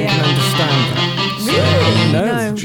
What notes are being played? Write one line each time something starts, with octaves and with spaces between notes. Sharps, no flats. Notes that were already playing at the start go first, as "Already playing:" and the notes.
Already playing: C3
G3
F3
G3
D3
F3
E3
F3
G3
G2 F3
F3
A2 E3
F3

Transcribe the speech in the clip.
even Yeah. understand that. So- Really? no, No.